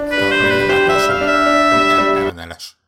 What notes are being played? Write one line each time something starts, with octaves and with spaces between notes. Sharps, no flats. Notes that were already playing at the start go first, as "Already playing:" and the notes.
Already playing: D4
B4
G3
C5
G3
B4
G4 C5
E5
G3
F5
D4
E5
D4
G3
G3